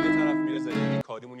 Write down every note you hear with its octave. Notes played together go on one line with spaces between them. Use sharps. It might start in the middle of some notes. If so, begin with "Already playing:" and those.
Already playing: D#3 G#3 C4 E4 E5
C#3 F#3 A3 C#4